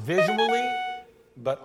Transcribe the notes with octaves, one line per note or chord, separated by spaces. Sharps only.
D#5
F#5
G#5
F#5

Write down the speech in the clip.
visually, but